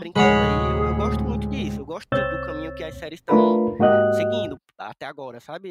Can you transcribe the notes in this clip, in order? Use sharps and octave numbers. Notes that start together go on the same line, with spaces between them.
D2 A2 C3 G#3 G#4 C#5 F#5 B5
C2 C4 C#5 E6 G6 A6
A3 D4 F4 A#4 B4 B5
G#2 A#3 F#4 G4 D#5 F#6